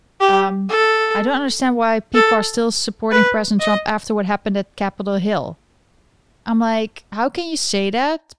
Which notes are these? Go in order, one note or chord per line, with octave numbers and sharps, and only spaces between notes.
G4
A4
A4
B4
D#5